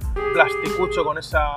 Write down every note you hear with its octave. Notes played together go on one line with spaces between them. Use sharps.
G4 G#4